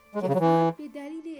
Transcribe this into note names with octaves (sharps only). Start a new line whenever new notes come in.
G#3
F#3
C#3
F#3
E3